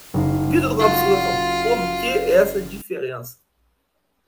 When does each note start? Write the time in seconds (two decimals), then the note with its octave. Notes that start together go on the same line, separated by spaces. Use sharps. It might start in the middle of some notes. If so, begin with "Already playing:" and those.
0.14 F#1 D#4 F5
0.80 F4 F#4 E7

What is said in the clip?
Vida do canal Psicologação, por que essa diferença?